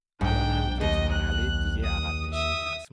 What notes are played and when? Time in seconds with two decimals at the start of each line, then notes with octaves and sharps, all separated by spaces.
0.21 B1 G#2 D4 G5
0.81 D#2 D#5
1.12 F#6
1.84 D#6
2.33 E5 D#6